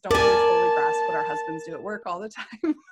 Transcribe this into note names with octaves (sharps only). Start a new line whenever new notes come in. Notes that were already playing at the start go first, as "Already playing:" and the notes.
A#4 D5 G#5 A5